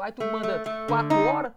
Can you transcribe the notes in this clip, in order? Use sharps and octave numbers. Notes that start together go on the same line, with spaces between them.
A3
A3
A3
D3
D#4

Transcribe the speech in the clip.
Aí tu manda 4 horas?